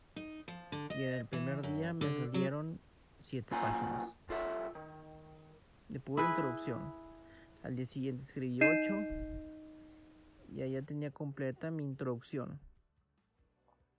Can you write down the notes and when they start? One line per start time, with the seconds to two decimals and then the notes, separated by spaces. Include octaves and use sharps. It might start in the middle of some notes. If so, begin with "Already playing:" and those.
0.16 D#4
0.48 F3
0.72 D3
0.90 D#5
1.33 E3
1.63 F#2
2.01 D3
2.34 F#3
3.51 G2 F#3 A#3 F4 G#5 A#5
4.29 C2 F4 A4 E5
4.75 D#3
6.17 E4 G#4 B4
8.61 D#4 D#5 G6 C7 D#7 E7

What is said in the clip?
Y en el primer día me salieron siete páginas. de pura introducción. Al día siguiente escribí 8 y ya tenía completa mi introducción.